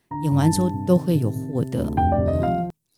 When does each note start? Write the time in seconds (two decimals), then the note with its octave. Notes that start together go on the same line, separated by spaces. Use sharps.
0.11 D3 A#5
0.31 G1
0.42 A5
0.52 G2
0.73 C3
0.94 D#3
1.14 C3
1.35 C3
1.56 C3
1.76 D2
1.97 F1 G5
2.12 D5
2.17 C3
2.28 D#5
2.38 F3
2.43 F5